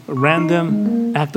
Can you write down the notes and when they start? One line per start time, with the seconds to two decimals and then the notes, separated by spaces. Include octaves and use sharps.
0.17 C#6
0.37 D#4
0.69 G#3
0.86 A#3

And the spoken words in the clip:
a random act